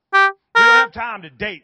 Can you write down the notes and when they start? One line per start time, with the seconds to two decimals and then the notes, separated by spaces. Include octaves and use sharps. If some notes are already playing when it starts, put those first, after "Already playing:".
0.13 G4
0.55 A#4